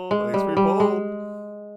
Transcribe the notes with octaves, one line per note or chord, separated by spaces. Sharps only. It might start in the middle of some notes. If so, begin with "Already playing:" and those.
G#3
G3
G3
G#3